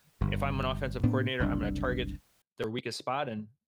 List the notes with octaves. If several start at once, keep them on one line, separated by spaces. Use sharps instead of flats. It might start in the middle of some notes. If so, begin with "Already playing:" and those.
G1 G2
A2 B3 C4 D4
F#1 C2 D4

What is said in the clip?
if I'm an offensive coordinator, I'm going to target their weakest spot and